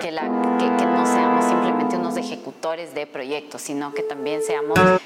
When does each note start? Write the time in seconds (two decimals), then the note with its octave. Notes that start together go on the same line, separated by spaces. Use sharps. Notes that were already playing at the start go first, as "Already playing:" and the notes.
0.21 G#3 A#3 B3 E4 F4 A4
3.93 A4
4.76 F#3